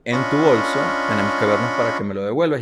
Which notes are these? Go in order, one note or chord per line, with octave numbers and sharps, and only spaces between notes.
C#4 D4 F4 D#5 B5 C#6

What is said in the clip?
en tu bolso, tenemos que vernos para que me lo devuelvas.